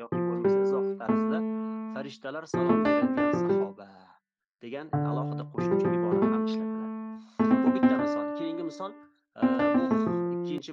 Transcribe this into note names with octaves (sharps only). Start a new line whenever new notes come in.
F3
G3
A3
F3
A3
D4
C4
D4
F3
G3
D3
F3
G3
F3
G3
A3
A3
C4
C4
C4
D4
C4
D4
C4
A3
F3